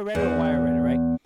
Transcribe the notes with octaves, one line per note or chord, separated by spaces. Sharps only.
E2